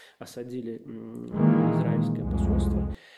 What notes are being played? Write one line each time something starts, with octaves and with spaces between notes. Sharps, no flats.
A#2 D#3 E3 G#3 A#3
C2 F2 G#3